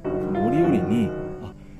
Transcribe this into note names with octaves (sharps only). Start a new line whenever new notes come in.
F#1 F#2 D#3 F#4
F4
F4
F#1 F#2 D#3 F#4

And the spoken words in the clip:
この折々にあ